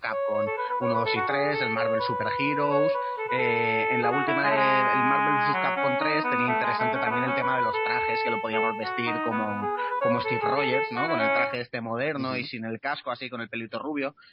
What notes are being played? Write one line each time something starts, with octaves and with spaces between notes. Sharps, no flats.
C#5
C#5
A4
B4
B4
C#5
B4
A4
F#4
G#4
A4
C#5
B4
C#5
B4
A4
B4
A4
G#4
F#4
E4
G#3
A3
G#3
F#3
C#4
D#4
B3
A3
G#3
A3
C#4
A3
B3
C#4
B4
B4
A4
A4
F#4
D#4
B3
B3
G#4
B4
B4
C#5
B4
A4
G#4
A4
A4
F#4
E4
C#4